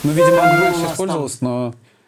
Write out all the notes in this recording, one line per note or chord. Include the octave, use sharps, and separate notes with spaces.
C5
C5
F5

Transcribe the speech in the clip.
Ну, видимо, Как оно раньше использовалось, но...